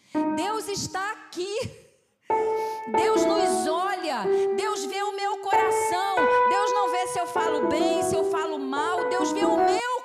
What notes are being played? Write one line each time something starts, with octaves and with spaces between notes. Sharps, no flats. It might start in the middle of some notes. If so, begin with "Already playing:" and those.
D#4
A4
A4
E4
F#4
G4
A4
B4
A4
B4
E4
E4
F#4
G4
A4
B4
D#4
E4
F#4